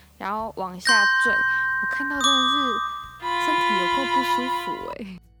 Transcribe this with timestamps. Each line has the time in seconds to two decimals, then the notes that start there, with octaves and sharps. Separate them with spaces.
0.86 C6 G6 A#6
2.21 D6 D#6
3.23 F4 B5